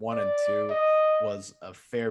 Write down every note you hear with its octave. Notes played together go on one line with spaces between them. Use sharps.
D5
D#5